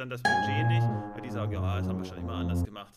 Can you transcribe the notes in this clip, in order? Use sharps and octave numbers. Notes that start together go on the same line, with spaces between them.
F#2 G#5
G#2
A#2
A#2
G#2
F#2
F2